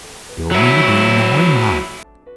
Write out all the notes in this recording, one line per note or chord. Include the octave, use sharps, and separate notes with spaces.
F#3 E4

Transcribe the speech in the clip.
ดี๋ยวนี้ดีน้อยมาก